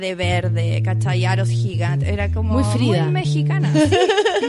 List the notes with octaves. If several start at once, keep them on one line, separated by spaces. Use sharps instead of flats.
G2
A2
A2
C#3
A#2
A2
C#3
F2
F2
E2
F2
A2
A#2
D3
D3
G2